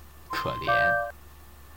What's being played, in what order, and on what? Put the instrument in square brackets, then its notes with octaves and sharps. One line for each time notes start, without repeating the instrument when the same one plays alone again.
[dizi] C6
[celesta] D5 F5 D6 [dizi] G6